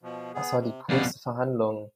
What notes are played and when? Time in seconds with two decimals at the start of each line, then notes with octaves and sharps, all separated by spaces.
0.02 B2 F3
0.34 B3 G#4
0.59 C3
0.89 F2 B2 B4 D5 F5